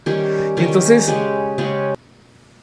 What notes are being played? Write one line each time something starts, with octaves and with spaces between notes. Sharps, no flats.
D#3 G3 C#4 G4
D#3 G3 C#4 G4
C#3 G#3 C#4 G4
C#3 G#3 C#4 G4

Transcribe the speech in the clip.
Y entonces